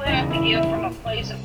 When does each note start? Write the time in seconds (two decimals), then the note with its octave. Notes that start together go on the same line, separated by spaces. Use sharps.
0.06 E1 E2 C#3 D#4 D#5
0.30 E4 E5
0.55 E4 E5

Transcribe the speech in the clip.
have to give from a place of